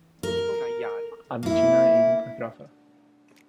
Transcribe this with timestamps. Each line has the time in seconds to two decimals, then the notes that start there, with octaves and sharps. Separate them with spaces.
0.23 A#4
1.43 A#3 E4